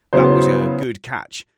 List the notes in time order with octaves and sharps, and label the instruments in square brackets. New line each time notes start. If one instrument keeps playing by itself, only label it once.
[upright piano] C#3 F#3 B3 E4 C5